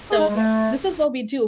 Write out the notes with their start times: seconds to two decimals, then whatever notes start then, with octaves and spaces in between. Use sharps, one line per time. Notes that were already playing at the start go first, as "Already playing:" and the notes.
0.10 G#4
0.19 D#4
0.27 G#3
0.36 A3